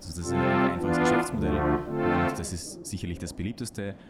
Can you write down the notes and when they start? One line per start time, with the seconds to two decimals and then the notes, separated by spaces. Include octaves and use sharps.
0.24 C3 G3 C4 F4 A4
0.77 E3 B3 D4 F4
1.31 D2 D3 F3 A3
1.85 D3 A3 C4 F4 A4